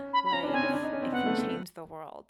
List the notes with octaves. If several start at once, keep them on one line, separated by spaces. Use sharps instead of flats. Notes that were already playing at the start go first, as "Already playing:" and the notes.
Already playing: C#4
B5
B5
C#4 A#5
D4
C#4
C4 G#5
C#4
D4
D#4
C#4
C4
B3 F#5
A3
A3